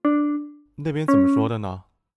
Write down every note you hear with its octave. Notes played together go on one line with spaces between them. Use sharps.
D4
C#4